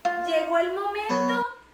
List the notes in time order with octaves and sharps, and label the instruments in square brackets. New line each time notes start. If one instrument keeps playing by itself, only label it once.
[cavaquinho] F4
[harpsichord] F#3 B3